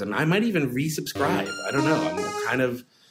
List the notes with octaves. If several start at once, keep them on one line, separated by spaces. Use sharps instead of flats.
G2
F6
D#4
G#4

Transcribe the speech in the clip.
And I might even resubscribe. I don't know. I'm, I'm kind of